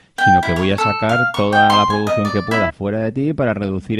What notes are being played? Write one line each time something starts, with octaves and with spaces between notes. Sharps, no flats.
G5
E4
C#5
A4
F5
C#6
G5
C6
G#5
D#5
D5
E4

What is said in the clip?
sino que voy a sacar toda la producción que pueda fuera de ti para reducir